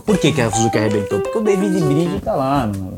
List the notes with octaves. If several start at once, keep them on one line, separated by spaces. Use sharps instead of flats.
B4
D#3
G5
D#4
B4
G4
C5
F#4
D#4
F#4
D3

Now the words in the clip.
Por que, que a Suzuki arrebentou? Porque o David Bridge tá lá,